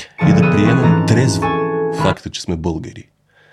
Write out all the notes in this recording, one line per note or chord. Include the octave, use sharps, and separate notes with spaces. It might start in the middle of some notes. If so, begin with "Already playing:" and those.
B1 D3 F3 G#4 A5 C#7
B1 B3 A4 D#6 E6 D#7
E3 C4 C#4 E4 F#4 G#4
G#2 E3 A5 A#5
A4 G#5 A5 C#6 G#6
G#1 B5 F6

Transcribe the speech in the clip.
и да приемем трезво факта, че сме българи.